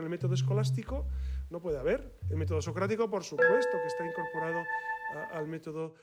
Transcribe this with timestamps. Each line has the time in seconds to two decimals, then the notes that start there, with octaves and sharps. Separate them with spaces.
0.21 C3
0.87 C2
1.69 F#1
2.22 F#2
2.67 A2
3.38 B4 A5 G#6